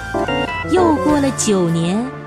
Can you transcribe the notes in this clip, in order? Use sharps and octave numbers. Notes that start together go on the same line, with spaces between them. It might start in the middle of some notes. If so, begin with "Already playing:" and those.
A2 D4 E4 F4 G4
D3 B3 C#4 F5 A#5 F6
B5 E6
E3
A3 D4 A#4
F#3 C5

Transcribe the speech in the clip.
又过了九年，